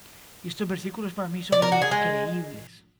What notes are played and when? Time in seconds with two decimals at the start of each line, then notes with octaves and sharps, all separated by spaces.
1.52 D5
1.62 A#4
1.72 F#4
1.82 G#4
1.91 G#3